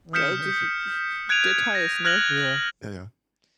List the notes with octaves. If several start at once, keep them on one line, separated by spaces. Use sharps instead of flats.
D#6 F6 G6 B6 C#7 E7
F#6 G#6 D7 D#7 F7
A#6
F6 F#6 G#6 A#6 F#7